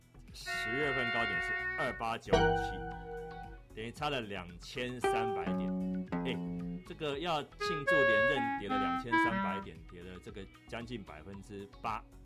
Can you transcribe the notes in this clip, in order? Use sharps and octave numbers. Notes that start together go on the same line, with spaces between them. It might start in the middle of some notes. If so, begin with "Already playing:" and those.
F#4 F5
G1 E3 A#4 F#5 G5 F#6
G4
F#2
F2
G#4
C#5
C#4
C4
E4
G3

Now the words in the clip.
十月份高点是二八九五七，等于差了两千三百点。哎，这个要庆祝连任，跌了两千三百点，跌了这个将近百分之八